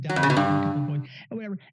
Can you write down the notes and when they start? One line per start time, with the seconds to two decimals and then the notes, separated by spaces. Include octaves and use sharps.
0.09 F#3
0.16 F2
0.23 C#3
0.30 B2
0.37 G2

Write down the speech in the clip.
down the block and a couple of boys and whatever.